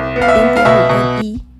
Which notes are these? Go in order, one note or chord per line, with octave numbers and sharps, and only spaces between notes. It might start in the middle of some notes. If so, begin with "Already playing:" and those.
Already playing: C2
B3
F5
E5
B3
F5
B2 E5
B2